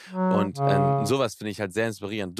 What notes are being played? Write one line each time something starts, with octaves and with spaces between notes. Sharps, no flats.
F#3
C#3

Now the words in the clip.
Und äh, sowas finde ich halt sehr inspirierend.